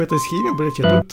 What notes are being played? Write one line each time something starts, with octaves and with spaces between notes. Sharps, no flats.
C6
G2 F3 B4 E5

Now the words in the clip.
этой схеме, блядь, а тут,